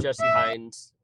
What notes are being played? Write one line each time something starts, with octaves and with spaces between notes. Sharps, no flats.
E5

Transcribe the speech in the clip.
Jesse Hines.